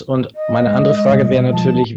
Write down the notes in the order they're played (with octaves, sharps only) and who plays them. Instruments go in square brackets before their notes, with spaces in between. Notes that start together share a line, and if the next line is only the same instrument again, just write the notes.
[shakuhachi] D#5
[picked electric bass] G#3
B2 G3 G#3
[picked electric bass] F3 [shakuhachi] A5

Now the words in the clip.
Und meine andere Frage wäre natürlich,